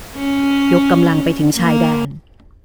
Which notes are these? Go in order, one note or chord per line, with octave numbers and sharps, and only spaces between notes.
C#4
A#3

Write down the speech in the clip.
ยกกำลังไปถึงชายแดน